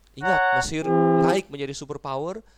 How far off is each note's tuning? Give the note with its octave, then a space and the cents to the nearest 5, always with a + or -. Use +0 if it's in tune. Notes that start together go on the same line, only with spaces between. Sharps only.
C#5 +0 F#5 +0 A#5 -20
E3 +25 C4 +0 G4 +45